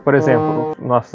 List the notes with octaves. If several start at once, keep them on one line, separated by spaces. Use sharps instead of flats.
D#3